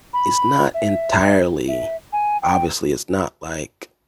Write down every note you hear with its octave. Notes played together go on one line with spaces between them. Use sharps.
B5
E5
E5
G#5
G5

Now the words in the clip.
it's not entirely, obviously, it's not like